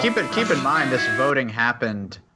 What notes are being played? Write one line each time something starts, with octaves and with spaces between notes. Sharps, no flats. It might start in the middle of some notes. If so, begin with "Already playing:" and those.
Already playing: D4 E4
A2 F#3
D#4 F4
E4 F#4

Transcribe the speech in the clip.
keep it keep in mind this voting happened